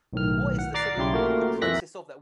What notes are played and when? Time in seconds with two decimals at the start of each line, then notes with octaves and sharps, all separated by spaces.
0.13 B1 A2 D#3 F6
0.59 F#5
0.74 D5 A#5 D6 A6 C7
0.97 B1 C#3 E4 G4 C6
1.13 A3 A#3 F4 F#4 A#4
1.62 F2 E3 E5 F#6 A#6 B6